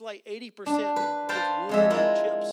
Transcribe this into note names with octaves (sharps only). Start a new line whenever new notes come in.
D4
B4
B4 C5 F5 G5 A5
F2 G#3 E5
G#3 E4 F4 A#4